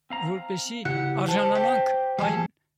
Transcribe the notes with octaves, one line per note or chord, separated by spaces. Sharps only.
C4 F5 A#5
C#3 E4 G4 F#5
A4 C5
G4
F3 G3 G#4 A4